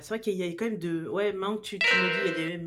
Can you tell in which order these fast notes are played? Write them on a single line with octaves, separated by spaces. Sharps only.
E5 A#4 B4 C4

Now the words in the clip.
c'est vrai qu'il y a quand même de. Ouais, maintenant que tu, tu, me le dis, il y a des,